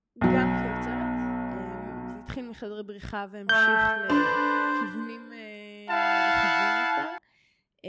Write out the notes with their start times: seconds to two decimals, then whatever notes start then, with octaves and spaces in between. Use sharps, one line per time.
0.21 B1 F#3
3.49 A3 G6
4.10 D4 A4 B4 C5
5.91 E4 F5 F#5 A5